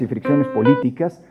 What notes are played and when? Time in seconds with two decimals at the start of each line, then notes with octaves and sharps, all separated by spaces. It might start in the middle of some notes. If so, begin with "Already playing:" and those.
0.25 C4
0.65 B4